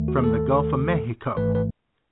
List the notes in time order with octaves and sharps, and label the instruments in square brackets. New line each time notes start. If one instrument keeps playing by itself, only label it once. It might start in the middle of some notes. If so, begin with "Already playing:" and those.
Already playing: [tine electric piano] D#2 D#3 A3
F#4
G#4
A4
G#1 G#2 E3 A3 B4
B4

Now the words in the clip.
from the Gulf of Mexico.